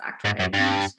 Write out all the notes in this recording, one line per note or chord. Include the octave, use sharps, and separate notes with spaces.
G#2
F#2
G2